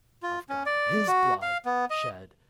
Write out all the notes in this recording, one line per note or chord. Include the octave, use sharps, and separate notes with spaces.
F4
C#4
D5
F#4
F5
B3
D#5